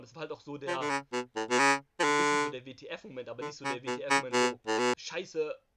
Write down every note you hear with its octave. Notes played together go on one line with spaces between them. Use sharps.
F3
D3
C#3
B2
A2
B2
C#3
F3
D3
D3
C#3
B2
C#3
B2
A2
B2